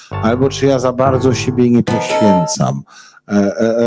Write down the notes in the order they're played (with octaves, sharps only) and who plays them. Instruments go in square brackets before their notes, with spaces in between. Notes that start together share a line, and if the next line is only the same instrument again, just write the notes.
[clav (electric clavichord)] G1 C#5 A5
G1 A2
[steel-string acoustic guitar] D#3 F3 [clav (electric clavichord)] B3
[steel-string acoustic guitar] C#4 D#4 A4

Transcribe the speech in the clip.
Albo czy ja za bardzo siebie nie poświęcam.